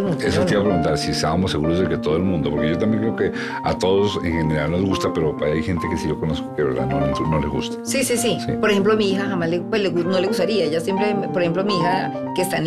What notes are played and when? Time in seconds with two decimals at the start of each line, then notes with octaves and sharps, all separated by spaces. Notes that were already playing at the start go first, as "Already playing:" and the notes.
Already playing: C5
0.08 C3
0.24 G3
0.39 C4
0.55 C3
0.65 D5
0.70 D3 F5
0.85 D3
1.02 A#3
1.17 A#3
1.33 D3
1.48 D3
1.64 C4 D5
1.80 A#2
1.95 A#2
2.10 F3
2.26 C4
2.42 A#2
2.57 A#3 D5
2.72 C3
2.89 C3
3.04 G3
3.20 A#3
3.34 C3
3.50 C4 A#5
3.67 A#2
3.82 A#2
3.98 G3 A#5
4.09 C4 C6
4.28 A#2 A#5
4.43 C4
4.59 C3
4.75 C3
4.91 F3 C6
5.06 C4
5.21 C3
5.37 A#3
5.53 A#2
5.69 A#2
5.77 C6
5.84 G3 A#5
5.99 A#3
6.16 A#2
6.31 C4
6.46 C3
6.62 C3
6.78 G3 G5
6.90 C4 F5
7.01 D5
7.09 C3 C6
7.24 A#2 A#5
7.40 A#2
7.55 A#3
7.71 A#3
7.87 A#2
8.02 A#2
8.17 A#2 F5
8.34 A#2
8.49 A#3
8.63 A#3
8.79 A#2
8.96 A#2
9.10 C4
9.27 A#2
9.41 A#2
9.58 G3
9.72 C4
9.89 A#2
10.05 A#2 C5
10.15 G4
10.20 A#2
10.27 A#4
10.35 A#3 D5
10.50 A#3
10.66 A#2
10.83 A#2
10.89 A#5
10.97 A#3 G5
11.13 D3
11.29 D3
11.44 F3
11.60 A#3
11.69 C6
11.75 D3
11.81 A#5
11.91 C4 G5
12.03 C3 G5
12.14 D5
12.23 C3 A#5
12.38 G3 G5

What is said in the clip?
el mundo. Eso te iba a preguntar si estábamos seguros de que todo el mundo, porque yo también creo que a todos en general nos gusta, pero hay gente que sí yo conozco que verdad no, le- no le gusta. Sí, sí, sí, Sí. Por ejemplo, mi hija jamás le, pues, no le gustaría. Ella siempre, por ejemplo, mi hija que está en